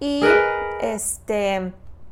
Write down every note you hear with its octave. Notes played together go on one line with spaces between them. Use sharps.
G#4 A#4 B4 D#5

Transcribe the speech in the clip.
Y este